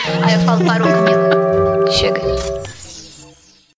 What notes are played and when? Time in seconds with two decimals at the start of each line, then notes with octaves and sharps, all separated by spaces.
0.04 D#3 F3 C#4
0.85 G4 C#5 E5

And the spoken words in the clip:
aí eu falo, parou, Camila. Chega.